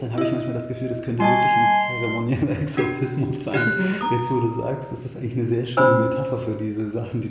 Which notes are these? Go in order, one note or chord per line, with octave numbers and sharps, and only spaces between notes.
E4 D#5
G3 D#5 G#5 A5 C6
D4 F#4 G4
G4 F6 F#6
A#5 D#6
C#4 D4 C5 G#5 B5 E6